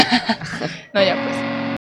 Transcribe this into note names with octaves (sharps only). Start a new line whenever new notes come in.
A#2 C#4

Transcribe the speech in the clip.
vida. no, ya pues.